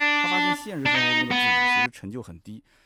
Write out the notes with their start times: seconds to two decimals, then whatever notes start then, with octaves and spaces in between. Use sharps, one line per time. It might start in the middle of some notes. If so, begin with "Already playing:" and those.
Already playing: D4
0.86 D4
0.95 D#4
1.31 B3